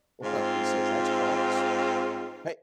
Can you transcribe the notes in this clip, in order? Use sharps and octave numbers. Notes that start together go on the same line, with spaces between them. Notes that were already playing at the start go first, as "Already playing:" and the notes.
G#2 C4 F4